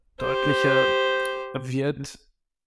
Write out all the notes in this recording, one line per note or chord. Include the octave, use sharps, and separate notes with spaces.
G4 C5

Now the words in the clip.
deutlicher wird,